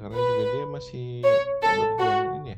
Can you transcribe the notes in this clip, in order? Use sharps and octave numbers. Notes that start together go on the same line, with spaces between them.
B4
C#5
A4
F#4